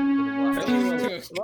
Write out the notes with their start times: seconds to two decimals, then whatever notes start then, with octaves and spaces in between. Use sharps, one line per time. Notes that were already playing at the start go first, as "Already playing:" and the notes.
Already playing: C#4
0.68 B3